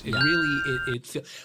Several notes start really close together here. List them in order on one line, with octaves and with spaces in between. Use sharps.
F6 F7 G6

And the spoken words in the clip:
It Yeah. really it it